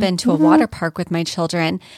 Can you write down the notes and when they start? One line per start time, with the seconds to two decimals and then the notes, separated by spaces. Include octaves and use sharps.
0.25 B3
0.31 D4
0.38 D#4